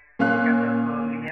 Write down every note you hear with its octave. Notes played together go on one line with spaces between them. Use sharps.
A#2 C#4 F5 F#6